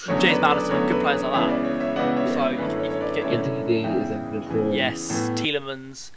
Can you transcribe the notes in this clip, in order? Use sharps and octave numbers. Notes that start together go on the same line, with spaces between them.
E2 D3 F#3 A3 C#4 C#5
B4 D5
B4 D5
E2 D3 F#3 A3 C#4 C#5
B4
C#5
C#2 C#3 E3 B3 C#5 E5
B4 D5
C#5
C#5 E5
C#2 C#3 E3 B3 D5 F#5
C#5 E5
C#5
F#2 D3 A3 C#4 E4 B4
C#5
C#5
B4 D5
F#2 D3 A3 C#4 E4 C#5 E5
A5
E2 C#3 E3 E5 G5
E2 C#3 E3
A2 E3 B3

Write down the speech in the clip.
James Maddison and good players like that. Yeah. So you, can- you can get your DD is in good form. yes, Tielemans.